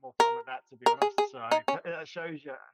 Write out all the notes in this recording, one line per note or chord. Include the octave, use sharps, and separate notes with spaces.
A#4
A#4
G#4
G#4
D#4
C#4